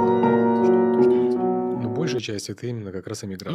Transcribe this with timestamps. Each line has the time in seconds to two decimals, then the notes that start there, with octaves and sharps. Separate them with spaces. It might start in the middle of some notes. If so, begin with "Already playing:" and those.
Already playing: A#2 F#3 A#4 B4 A#5
0.23 A#2 A#4 A#5
0.61 F#3
0.98 B2
1.36 F#3
1.74 B2